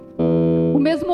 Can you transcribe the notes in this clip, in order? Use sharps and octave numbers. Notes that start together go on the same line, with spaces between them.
E2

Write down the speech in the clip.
o mesmo